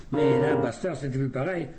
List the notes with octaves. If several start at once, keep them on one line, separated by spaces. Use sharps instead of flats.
C#3 A#4
D3
C#3
C3
C#3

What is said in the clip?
Mais là, à c'était plus pareil.